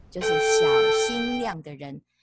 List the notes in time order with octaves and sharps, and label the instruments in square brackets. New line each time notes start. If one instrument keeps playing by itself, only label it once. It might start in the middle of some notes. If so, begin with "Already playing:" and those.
[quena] A4 [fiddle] G5